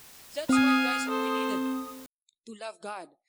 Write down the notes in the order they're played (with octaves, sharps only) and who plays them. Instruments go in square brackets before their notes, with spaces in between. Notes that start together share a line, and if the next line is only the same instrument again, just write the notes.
[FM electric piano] C4 D#6 [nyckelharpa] F5 G#5
[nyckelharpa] A4 C5